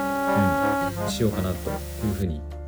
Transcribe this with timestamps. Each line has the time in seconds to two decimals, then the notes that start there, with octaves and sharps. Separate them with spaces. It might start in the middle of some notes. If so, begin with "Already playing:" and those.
Already playing: C#4
0.27 G3
0.61 G#2
0.96 F3 G#3
1.29 G#2
1.65 D#3 G3
1.99 A#2